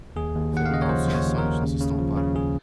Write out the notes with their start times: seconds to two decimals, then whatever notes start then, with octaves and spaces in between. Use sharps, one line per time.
0.16 D#2 G#4
0.35 D#2
0.53 D#2 F#5
0.66 F5
0.71 C#3 D#5
0.82 C#5
0.89 F3 C5
1.08 D#2 C5
1.14 C#5
1.26 D#2
1.38 A#4
1.44 D#2
1.63 C#3
1.81 C#3
1.99 F3
2.17 C#3
2.36 C#3 G#4